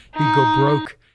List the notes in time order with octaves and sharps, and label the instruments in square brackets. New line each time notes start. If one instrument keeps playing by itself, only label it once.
[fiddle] D#4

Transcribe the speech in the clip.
you'd go broke